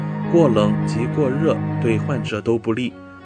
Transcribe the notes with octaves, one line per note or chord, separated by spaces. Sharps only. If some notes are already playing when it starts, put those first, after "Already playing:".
Already playing: G#2 D#3